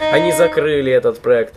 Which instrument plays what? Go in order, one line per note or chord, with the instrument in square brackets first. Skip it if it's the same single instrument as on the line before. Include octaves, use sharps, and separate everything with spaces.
[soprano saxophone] D#4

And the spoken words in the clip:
Они закрыли этот проект.